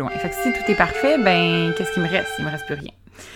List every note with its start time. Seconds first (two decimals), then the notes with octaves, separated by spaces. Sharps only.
0.08 G4 F5
0.36 G4 F5
0.65 G#4
0.93 A4 F#5
1.22 F#5
1.50 G5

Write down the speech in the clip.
loin. Fait que si tout est parfait, ben, qu'est-ce qui me reste? Il me reste plus rien.